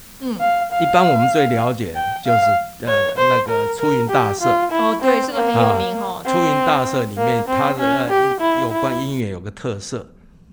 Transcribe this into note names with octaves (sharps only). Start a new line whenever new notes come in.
F5
F5
G5
F5
C#5
C5
A#4
A#4
G4
F4
E4
C4
A#3
C4
A#3
C4
C#4
G4
E4
E4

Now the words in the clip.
嗯。一般我们最了解就是呃那个出云大社哦，对，这个很有名哈。出云大社里面它的呃有关音乐有个特色，